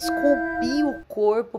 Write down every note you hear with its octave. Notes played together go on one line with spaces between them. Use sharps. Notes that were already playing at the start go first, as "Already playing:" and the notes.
E4 F5 G6